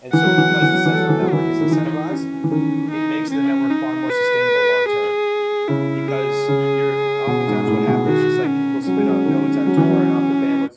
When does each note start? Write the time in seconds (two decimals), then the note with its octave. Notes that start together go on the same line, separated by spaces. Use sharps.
0.13 E3 F#5
0.25 F#3
0.38 E3
0.50 F#3
0.62 E3
0.73 F#3
0.85 E3
0.92 A4
0.98 F#3
1.09 E3
1.21 F#3
1.32 E3 E4
1.61 D#3
1.71 E3 D#4
2.12 C#4
2.44 E3
2.51 D#3 C#4
2.91 D#4
3.30 C#4
3.70 D#4
4.10 B4
4.89 G#4
5.68 C#3 E4
6.08 G#4
6.48 C#3
7.27 B2
7.48 G#2
7.68 A2
7.88 B2
8.06 D#3 F#4
8.47 C#4
8.86 F#3 C#4
8.97 G#3
9.09 F#3
9.26 D#3
9.66 F#3
9.77 E3
9.89 F#3